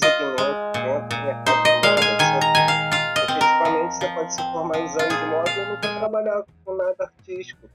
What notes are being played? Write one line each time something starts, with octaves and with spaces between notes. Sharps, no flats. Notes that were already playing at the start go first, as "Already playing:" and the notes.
F4 D#5
G#3
A#2
A#2
D#4 C5
D#5
G#3 F5
F5 G#5
D#3 G#5
A#5
D#3 G#5
F5
F4 F5
D#5
C4
A#4
F3
F3
C4
F3
F4
A#2 G#4
F4 F5
G#3 G#5